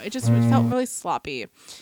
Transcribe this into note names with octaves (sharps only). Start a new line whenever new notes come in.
A#2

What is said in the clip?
It just felt really sloppy.